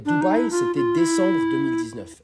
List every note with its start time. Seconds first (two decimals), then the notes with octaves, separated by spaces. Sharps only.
0.06 D4
0.21 D#4
0.36 E4
0.51 F4
0.76 F4
0.98 E4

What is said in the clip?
Dubaï, c'était décembre 2019.